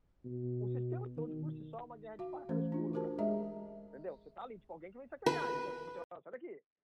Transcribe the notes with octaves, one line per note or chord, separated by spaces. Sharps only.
B2
D#3
F#4 F5
E3 A3 C#4 C5
D4 F4
F#4 G4 A#4 C5 A5
G#3 G#4 D#5 E5 A#5
B4